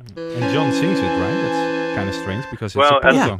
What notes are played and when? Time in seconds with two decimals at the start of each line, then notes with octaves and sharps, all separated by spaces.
0.17 E3
0.42 C#4 C5 G#5 A5